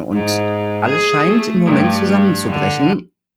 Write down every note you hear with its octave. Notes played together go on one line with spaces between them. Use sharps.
G#2
G#4
A3
G2
D3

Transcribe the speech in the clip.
Und alles scheint im Moment zusammenzubrechen.